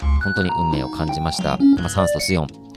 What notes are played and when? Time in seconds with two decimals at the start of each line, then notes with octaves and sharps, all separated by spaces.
0.02 C#2
0.21 F#6
0.49 A#5
0.73 D#4
1.09 G5
1.39 F#3
1.60 C#4
1.77 G2
1.98 D5
2.19 C#7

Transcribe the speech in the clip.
本当に運命を感じました。今、サンスとスヨン、